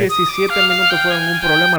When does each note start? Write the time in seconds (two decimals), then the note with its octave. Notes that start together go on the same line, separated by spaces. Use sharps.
0.09 D#6
0.29 D6
0.49 F5
0.69 F5
0.90 G5
1.11 G#5
1.40 G5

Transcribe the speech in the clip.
17 minutos fueron un problema.